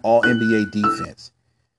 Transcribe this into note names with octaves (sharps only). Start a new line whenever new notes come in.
F#6
E6